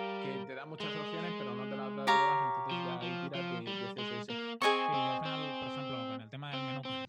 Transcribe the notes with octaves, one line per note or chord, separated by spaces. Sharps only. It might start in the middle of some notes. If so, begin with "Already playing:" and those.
Already playing: G3 A#4 F5
G#3
G4 C#5 F5 A#5
F3
F3
F3
G3
G#3
A#3
C4 G#4 D#5 G#5 C#6
C4
C4
C4
C4